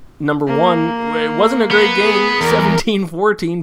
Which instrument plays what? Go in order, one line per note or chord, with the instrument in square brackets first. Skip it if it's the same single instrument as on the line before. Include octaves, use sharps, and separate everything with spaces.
[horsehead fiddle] A#3
[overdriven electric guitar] B3
[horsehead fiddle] G#4
[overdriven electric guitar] E2 [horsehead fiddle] A#4